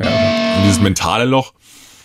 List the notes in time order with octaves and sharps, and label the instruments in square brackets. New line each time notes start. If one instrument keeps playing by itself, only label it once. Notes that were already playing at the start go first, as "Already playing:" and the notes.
[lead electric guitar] A#3 E5